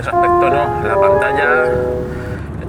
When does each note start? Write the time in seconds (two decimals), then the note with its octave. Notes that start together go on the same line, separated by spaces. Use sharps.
0.12 F4
0.51 G#4
0.90 G3
1.14 G#4
1.43 B2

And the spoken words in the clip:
ese aspecto no, la pantalla